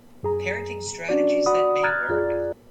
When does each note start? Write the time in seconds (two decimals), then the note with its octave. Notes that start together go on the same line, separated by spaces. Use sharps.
0.23 F#2 G#4 A#5
1.09 C#4 D4 F#4 D5
1.46 F#4 D5 F#5 B5 D#6
1.83 A#5 F6 F#6 G#6 A6
2.09 F2 F4 G#4 D5